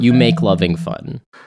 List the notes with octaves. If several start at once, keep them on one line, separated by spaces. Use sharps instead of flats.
E3 F3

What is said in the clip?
You make loving fun